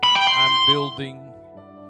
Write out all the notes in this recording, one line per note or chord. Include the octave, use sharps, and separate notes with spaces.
B5
G5
C6